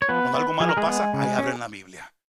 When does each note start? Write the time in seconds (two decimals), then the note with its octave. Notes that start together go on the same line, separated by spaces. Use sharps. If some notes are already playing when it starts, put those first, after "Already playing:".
0.02 C#5
0.09 F3 B3 B4
0.34 B3
0.60 F3 G#4
0.69 A#4
0.77 G#3 G#4
0.86 B3
1.14 C#3
1.39 C#4